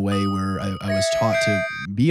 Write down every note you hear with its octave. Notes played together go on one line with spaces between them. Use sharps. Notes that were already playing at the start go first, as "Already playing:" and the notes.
D#6
E5 G#6 A#6 C#7
F7
G6 C7 D7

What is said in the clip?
way where I, I was taught to be